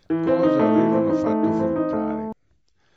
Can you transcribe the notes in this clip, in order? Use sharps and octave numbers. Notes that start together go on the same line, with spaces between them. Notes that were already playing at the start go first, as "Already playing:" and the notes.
E3
C4
D#4
A3
E3
C4
D#4
A3
E3
C4
D#4
A3